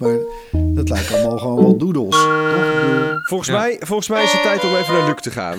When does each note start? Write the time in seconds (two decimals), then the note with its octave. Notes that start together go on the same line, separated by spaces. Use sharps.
0.05 A#4
0.54 E2 D#4
1.14 D5
1.57 F#3 G3 D#4 F#4 A4
2.12 D#3 C#6 F6
4.15 D4 C#5 A#5
4.58 B4 F5 C6
4.88 F4 B4 D#5